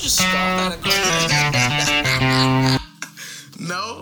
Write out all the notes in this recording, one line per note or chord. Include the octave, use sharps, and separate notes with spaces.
F#3
G3
F#3
E3
D3
B2
D3
D3
C3
C3